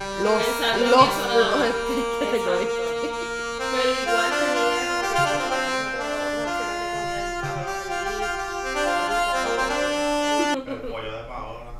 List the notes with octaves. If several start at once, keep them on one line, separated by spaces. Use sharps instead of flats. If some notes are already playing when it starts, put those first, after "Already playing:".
Already playing: G3
A#3
G3
A#3
A#3
G3
G3
A#3
A#3
C4
F4
D4
F4
G4
F4
D4
C4
C4
D4
F4
G4
G4
F4
G4
F4
G4
C4
D4
F4
F4
C4
A#3
C4
D4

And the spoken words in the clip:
Los- Pensando en los eso nada putos más. steaks que te Exacto. Pero igual tenía idea como que, diablo, tenemos otro- otras opciones de comida bien cabrón allí. Saludos, Paola, buenos días. El pollo de Paola.